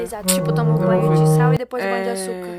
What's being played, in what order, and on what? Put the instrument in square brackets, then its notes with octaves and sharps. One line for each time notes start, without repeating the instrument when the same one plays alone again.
[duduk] F#3
D#3
D#3
F#3
D#3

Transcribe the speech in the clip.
Exato. Tipo, toma o banho de sal e depois o banho de açúcar.